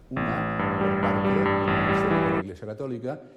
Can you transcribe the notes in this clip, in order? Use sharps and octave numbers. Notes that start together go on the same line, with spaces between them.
A1
A1
G2
G3
G2
G3
G2
A1
G3
E3